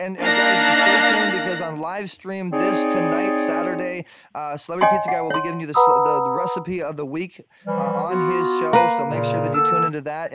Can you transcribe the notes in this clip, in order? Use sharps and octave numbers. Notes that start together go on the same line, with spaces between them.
A#3 D4 D#4 F5 F#6 A#6
C4 D#4 G#4 C#5 D5
C#5 D#5 G5 G#5 C6
F#5
C#5 C6
B4 F#5 A#5 B5 D#6 E6
E3 F3 G3
B3 F4 F#4
A#3 B4
A#2 C#3
D3 A4 E6